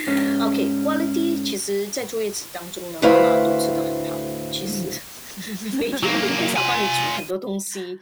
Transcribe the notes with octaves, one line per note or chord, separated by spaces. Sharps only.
G#2 C#4
D2 A2 E4 B4 C5 F5
F#3 A#3
F4 G#5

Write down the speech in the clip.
OK，quality 其实在坐月子当中呢，妈妈都吃的很好。其实每天有月嫂帮你煮很多东西，